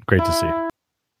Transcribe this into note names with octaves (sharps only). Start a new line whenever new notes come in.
E4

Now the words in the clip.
Great to see.